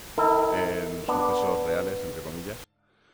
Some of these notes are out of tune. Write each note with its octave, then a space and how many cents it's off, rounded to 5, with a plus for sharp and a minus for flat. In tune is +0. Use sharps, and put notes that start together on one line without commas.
D#3 +15 E4 -25 A4 +45
B3 -5 D4 +0